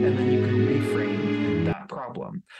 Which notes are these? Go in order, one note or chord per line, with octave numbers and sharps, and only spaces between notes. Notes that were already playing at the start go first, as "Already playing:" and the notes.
Already playing: G#2 G#3 B3 F#4
A2 G#3 D4 G#4
F#2 E3